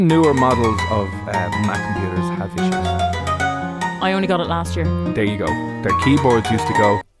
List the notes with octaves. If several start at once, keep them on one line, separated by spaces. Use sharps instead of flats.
F2 A#5
B5
A#3
A#5
F2 B5
C#6
F2
B5
G#2
G#2
G#2 A#5
G#2 B5
A#5
F3 G#5
F4
F3
F3
F#3 F#5
F#5
F2
F5
F2 F5
B4
C#3
D#5
C#4 F#5
F3
G#3 A#5
C#4
B3
F2
F2
F3
D#4
D#4
A#2 A#5
D#4
F2 C#6
B5
D#3
A#5
F2 G#5
F#5
D#3
A#5
B5
C#4 A#5
B5